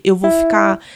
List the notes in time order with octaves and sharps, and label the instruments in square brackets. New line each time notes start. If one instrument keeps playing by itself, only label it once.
[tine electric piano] E4 E5